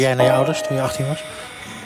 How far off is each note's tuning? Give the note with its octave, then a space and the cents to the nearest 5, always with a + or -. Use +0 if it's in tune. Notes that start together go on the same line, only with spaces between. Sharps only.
D#5 -5